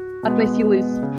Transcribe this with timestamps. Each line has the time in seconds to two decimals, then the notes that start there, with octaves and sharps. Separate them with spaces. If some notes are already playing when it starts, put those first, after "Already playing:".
Already playing: F#4
0.23 B2 G#3 B3
1.03 C#3